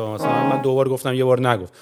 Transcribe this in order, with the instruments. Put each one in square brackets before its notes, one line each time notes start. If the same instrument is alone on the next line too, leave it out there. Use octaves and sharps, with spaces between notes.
[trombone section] D#3 G#3 A#3 C4 C#4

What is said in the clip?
مثلا من دو بار گفتم یه بار نگفت.